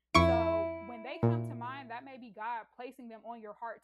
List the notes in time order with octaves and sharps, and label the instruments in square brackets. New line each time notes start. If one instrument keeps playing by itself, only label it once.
[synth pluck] F2 C#6 D7 [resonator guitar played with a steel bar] E4
[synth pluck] A#2